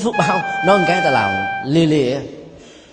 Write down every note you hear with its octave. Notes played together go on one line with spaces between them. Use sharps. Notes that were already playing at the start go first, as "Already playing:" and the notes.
G#5
G5